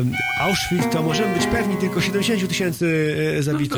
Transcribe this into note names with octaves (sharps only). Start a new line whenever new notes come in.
F#5 G5
B2 A#3
F4 G4
B2 G#3
F#3